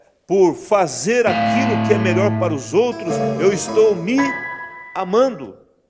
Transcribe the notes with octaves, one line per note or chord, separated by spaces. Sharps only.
A2 F5
E4
G2 C#3 A3 A#3 C#4
F#2 D#3
D#4
A2 C#4 B5
B5 G#6 B6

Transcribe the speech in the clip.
por fazer aquilo que é melhor para os outros, eu estou me amando.